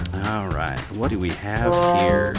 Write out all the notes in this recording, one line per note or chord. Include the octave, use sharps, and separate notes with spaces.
F3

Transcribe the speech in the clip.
All right, what do we have here?